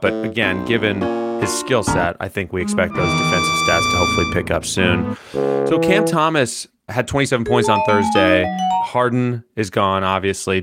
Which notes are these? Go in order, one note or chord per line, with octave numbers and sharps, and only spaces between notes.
A2
B1 C4
A#2 C#4
D4 F4 F#4
D1 G1 D#2 D3 C#4 A#5
G#3
E2 D#3 E3 D6
A1 E2
G#2 A3 B3
C#2
E3
G#4
A5
D#5
A3
G#5
D#4
D#5
F#3
F#5
A#5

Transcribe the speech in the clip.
But again, given his skill set, I think we expect those defensive stats to hopefully pick up soon. So Cam Thomas had 27 points on Thursday. Harden is gone, obviously.